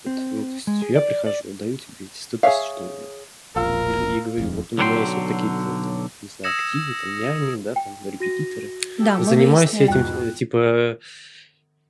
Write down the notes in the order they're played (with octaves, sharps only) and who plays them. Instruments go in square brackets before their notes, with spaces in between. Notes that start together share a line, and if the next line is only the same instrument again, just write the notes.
[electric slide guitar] C4
G#3
G#4
D5
D5
[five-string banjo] G#4 A4 C#5 E5 F5
[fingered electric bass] E1 A#1 [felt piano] F4 F5 E6 [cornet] A#4
[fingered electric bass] D#1 F2
[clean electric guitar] B1 D3 F#3 C5 G5 C6
[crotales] D#6 E6 G#6 A#6 C#7 E7
[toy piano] G5
[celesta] F#4 A#6 D#7
[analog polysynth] G4 A4
[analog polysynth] E2 G#2 B2 [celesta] F4 F#6 [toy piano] G5